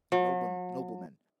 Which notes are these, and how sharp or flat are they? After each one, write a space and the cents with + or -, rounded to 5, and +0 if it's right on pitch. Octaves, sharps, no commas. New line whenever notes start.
F#3 -40